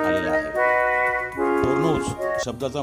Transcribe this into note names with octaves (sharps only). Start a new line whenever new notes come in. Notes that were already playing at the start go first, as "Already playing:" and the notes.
Already playing: D#4 A#4
D#5
C#5
D#5
F#4 B4 D#5
C#4 F4 G#4
F#4 C#5 D#5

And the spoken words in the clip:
आलेला आहे. टोर्नोज शब्दाचा